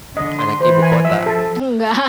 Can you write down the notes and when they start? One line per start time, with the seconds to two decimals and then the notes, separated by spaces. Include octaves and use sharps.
0.17 D3 D#5
0.39 C6
0.60 E3 C5
0.82 G#5
1.04 F3 E5
1.26 A4